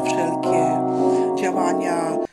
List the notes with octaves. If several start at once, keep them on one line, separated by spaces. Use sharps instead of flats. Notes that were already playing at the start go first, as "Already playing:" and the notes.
Already playing: C3 D#3 F#3 A#3
C3 F#3 C4
C#3 F#3 A#3
D#3 A3 C4
A3 C4 F4